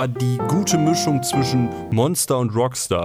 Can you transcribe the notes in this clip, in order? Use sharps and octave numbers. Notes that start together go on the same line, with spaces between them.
G4
G2 F3 A#3 A4
F4 F5
F4 F5
F2 E3 A#3 G4 G5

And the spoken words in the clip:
war die gute Mischung zwischen Monster und Rockstar.